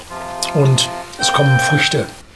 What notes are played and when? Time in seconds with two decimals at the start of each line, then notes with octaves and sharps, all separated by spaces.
0.10 C3 F3 F4
1.20 A#3 C4 G5